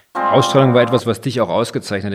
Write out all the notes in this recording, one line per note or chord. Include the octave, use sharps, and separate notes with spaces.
F3 G3 G#3 C4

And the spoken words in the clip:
Ausstrahlung war etwas, was dich auch ausgezeichnet.